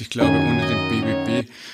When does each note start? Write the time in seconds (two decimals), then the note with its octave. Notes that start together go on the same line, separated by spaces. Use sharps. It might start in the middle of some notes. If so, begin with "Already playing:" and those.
0.20 F#2 D#3 F#3 C#4 F#4 G#5
0.63 D#5
1.05 C#5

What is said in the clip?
Ich glaube, ohne den BBB,